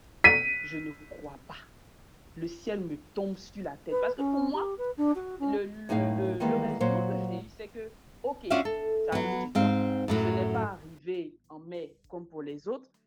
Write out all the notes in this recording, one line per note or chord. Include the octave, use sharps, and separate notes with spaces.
B6 D#7
B4
C#4
G4
B4
D4
F#4
C#4
F#2 A2 D#4 A#4 F5
D#3 E3 G3 G#3 A#3 B3
A#2 F#3 C5
C#4 D4 F4 F#4 E5 F5
A4
F#3 B3
G#2 C4 F5
F#2 A2 F#3